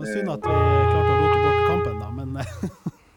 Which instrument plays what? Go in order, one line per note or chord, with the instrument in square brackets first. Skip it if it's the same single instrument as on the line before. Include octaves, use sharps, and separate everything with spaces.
[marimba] F2 A#2 D#5 [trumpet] G#4